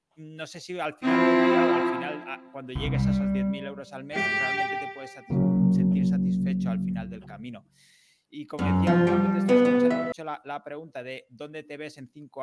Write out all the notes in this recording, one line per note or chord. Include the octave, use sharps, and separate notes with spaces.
F3 C4 E4
C2
G3
G4
C2 C#3 F#3 A#3
F#2
F3
G3
B3
B3
E5